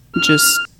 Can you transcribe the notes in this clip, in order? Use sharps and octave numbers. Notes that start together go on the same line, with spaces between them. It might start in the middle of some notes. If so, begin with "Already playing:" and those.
F6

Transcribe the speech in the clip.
just